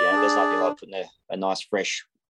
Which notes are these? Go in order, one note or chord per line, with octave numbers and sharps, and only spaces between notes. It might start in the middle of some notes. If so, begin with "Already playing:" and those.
Already playing: D5
D4 G#4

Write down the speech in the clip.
You know, there's nothing like putting a, a nice fresh